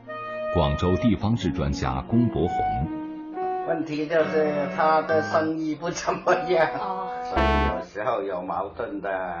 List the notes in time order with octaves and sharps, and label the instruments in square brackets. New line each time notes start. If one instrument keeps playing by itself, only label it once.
[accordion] D#5
[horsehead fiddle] E4
F#5
D#4
F#4
[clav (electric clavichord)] G2 [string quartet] F#3 [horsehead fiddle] C#5 E5
[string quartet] G#2 [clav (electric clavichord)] G4 [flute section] G6
[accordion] B3
[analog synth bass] C#2 [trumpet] A3 [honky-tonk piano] E4